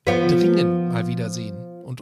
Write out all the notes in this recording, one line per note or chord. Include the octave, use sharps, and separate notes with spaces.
F3 B3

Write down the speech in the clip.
dringend mal wieder sehen und